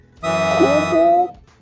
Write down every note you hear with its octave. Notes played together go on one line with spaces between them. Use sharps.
F#2 E3 E5 D#6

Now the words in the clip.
como